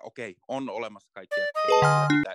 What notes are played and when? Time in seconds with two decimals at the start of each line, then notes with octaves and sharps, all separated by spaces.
1.31 D5
1.55 D#5
1.68 G#4 B4 A5
1.82 D3 G#5 F6
2.10 D4